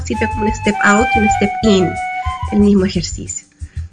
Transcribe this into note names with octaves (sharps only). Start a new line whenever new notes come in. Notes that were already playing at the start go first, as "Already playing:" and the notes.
A5
G5
F#5
E5
F#5
C6
B5
G5